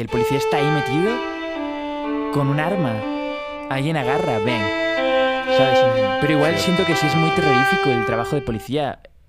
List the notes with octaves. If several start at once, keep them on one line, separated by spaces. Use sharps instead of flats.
A4
G4
E4
D4
A3
C4
D4
A4
E4
C4
C4
C4
E4
G4
G4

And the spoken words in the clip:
el policía está ahí metido con un arma, alguien agarra, ven. ¿Sabes? Pero igual Cierto, siento que sí es muy terrorífico el trabajo de policía.